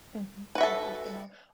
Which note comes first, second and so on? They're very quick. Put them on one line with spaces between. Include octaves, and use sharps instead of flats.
B4 F#4 E5 A4